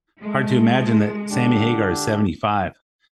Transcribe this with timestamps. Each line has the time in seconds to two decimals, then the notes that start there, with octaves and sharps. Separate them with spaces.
0.20 G#3 A3
1.30 D3 D4 G4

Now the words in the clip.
hard to imagine that Sammy Hagar is seventy five.